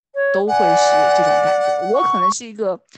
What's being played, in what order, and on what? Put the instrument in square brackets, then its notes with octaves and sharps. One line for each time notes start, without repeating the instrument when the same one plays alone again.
[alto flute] C#5
[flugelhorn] D5 [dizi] F#5 [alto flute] G#5
[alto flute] C#6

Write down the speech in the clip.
都会是这种感觉。我可能是一个